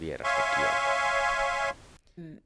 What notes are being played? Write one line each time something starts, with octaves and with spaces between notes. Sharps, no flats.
C#5 E5 F5 G#5 C6 C#6